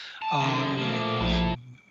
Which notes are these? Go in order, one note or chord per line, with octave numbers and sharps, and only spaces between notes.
A5
F#2 D3 D#3
F3 A3 A#3
A#1 E4 A5